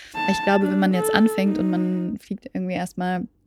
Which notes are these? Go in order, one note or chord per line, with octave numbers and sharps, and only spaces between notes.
A5
D4
A4
D#4